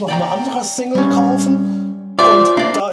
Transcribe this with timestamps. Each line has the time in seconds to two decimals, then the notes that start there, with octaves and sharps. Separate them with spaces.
0.08 D5 G5 A#5
0.95 G3 C#4
2.19 F4 C5 D5 E5
2.57 A#3 D4 D5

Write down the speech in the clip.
noch eine andere Single kaufen und da